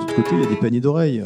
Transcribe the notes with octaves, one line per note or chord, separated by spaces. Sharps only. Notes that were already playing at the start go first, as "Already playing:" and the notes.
Already playing: E4
G#3
C#3
A3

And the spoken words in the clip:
l'autre côté il y a des paniers d'oreilles.